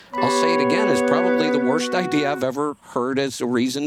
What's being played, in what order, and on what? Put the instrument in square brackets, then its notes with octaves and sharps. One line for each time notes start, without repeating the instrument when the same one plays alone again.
[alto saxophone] B3 [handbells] G4 B5 [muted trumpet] C#5
[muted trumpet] F#4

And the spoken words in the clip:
I'll say it again, is probably the worst idea I've ever heard as a reason